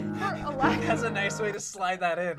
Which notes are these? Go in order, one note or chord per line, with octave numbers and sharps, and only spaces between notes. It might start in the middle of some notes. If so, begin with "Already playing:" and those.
Already playing: A#1 G#2 D#3
G#1 G#2 D#3 A#4